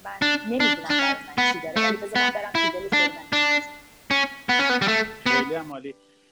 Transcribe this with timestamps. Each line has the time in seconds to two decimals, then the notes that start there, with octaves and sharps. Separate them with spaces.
0.22 D4
0.60 D4
0.90 D4
0.99 C#4
1.38 B3
1.77 A3
2.16 B3
2.55 E4
2.93 D4
3.33 D4
4.11 C#4
4.49 B3
4.59 C#4
4.70 B3
4.82 G3
4.88 A3
5.26 B3